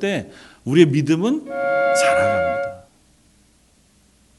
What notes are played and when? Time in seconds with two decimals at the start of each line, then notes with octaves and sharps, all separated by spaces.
1.51 C#5 F5